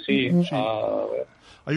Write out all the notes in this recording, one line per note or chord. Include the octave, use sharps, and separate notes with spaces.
G#3
F3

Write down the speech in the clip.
sí. Hay